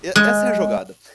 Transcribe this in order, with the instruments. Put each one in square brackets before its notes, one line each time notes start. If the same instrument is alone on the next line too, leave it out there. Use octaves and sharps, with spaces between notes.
[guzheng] G#3